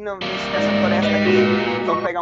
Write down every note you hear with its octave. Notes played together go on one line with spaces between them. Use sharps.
G3 A#3
G#2 D#4 D5
G3 B4 D#5
A#2 F#4 G4 B4
D#5 C#6